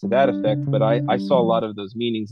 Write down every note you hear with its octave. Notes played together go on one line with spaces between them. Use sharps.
G3
D4
C#3
C#3
D4
G3
F3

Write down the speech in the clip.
to that effect, but I, I saw a lot of those meanings.